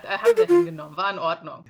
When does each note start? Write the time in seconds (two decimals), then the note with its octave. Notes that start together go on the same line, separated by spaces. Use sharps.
0.25 A#4
0.37 A4
0.49 F4